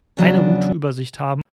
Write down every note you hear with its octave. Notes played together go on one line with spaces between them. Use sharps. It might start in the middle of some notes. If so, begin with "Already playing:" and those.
E2 C#3 F#3 B3 D4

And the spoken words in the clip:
eine gute Übersicht haben